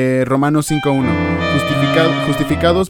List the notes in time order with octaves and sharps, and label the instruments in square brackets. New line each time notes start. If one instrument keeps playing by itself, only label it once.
[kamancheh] G5
[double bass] F2 E3 [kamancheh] D4
[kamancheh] D5 D#5
[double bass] C#3
[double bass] E2 [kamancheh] E5